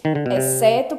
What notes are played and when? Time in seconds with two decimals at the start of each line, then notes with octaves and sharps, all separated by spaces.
0.05 D#3
0.15 D3
0.26 B2
0.36 C3